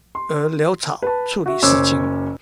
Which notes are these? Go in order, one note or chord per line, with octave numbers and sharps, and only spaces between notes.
C6
B4 A5
F#4 E5
F#1 C#4 C5 C#5 D6 E6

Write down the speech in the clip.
而潦草处理事情，